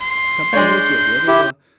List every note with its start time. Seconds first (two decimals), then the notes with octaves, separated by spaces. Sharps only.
0.01 C6
0.53 G#3 D4 C#5 G6
1.28 E4 G4